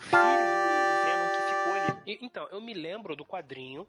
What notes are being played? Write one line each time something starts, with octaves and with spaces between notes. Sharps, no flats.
F4 G4 D5 A5